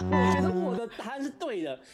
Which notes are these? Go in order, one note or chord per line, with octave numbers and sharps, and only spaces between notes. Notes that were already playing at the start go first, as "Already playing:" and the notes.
Already playing: F#2
F#3 A5 B5
F#3